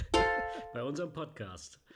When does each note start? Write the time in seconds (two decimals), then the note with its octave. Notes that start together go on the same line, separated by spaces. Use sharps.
0.14 A4 C5 F5 C6